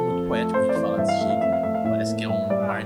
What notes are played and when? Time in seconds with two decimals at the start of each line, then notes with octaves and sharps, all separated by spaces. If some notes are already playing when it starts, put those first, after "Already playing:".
Already playing: F3 A4
0.10 F2
0.32 A3
0.54 F2 C5
0.69 D5
0.75 E3 C5
0.97 G2 E5
1.09 F5
1.19 A3 E5
1.30 F5
1.41 F2 E5
1.52 F5
1.63 A3 E5
1.74 F5
1.84 A2 E5
2.07 A#3
2.29 G2 E5
2.50 G3 D5